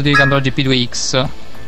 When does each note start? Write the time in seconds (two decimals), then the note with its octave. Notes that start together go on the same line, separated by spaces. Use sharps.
0.13 D#6 E6 G#6 A#6 D#7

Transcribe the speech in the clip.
dedicando alla GP2X